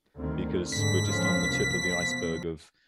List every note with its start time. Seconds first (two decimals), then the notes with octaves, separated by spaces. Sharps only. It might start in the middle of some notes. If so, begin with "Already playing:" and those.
0.18 D2 D#3 C4
0.72 F2 G#2 D3 B6
1.05 F3 B3 C#4
1.41 F1 C2 A#3
1.72 B2 F3